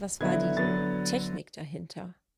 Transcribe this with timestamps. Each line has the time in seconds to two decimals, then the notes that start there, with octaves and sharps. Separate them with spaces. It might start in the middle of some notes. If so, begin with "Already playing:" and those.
0.21 D3 F#3 B3 E4 G#6
0.57 D3 F#3 B3 A6